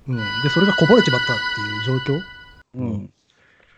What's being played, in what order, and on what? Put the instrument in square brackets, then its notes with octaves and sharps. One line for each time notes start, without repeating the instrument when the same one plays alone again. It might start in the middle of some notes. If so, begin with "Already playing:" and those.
[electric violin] B5 F#6